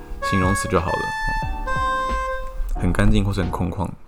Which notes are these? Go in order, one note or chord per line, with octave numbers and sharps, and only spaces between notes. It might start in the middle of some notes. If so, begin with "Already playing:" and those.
C#5
A5
C5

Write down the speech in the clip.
形容词就好了。很干净或是很空旷